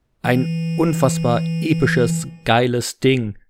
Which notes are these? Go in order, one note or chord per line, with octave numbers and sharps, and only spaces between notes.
E3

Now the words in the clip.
ein unfassbar episches, geiles Ding.